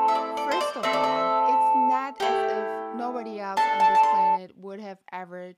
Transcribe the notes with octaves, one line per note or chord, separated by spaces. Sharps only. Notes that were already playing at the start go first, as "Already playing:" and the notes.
Already playing: A3 C4 E4 A4
E5
D5
D5
C5
D5
A3 C4 A4 E5
D5
E5
A3 E4 G4 G5
D4 A4 A5
A5
A5
C6